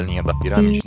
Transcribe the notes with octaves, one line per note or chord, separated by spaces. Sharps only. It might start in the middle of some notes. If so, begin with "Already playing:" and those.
Already playing: F2
C#2
C#2
C#2
G#3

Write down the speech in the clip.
linha da pirâmide,